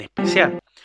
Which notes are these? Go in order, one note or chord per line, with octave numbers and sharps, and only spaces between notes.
G3
F3